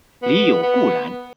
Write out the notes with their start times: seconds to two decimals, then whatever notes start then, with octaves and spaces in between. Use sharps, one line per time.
0.23 B3
0.63 B3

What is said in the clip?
理有固然，